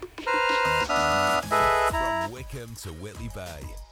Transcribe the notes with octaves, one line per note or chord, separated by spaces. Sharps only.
B4 C5 A#5 F6
B3 D4 E5 D#6 F6
G#4 A4 B4 D#5 E5
E4 A#5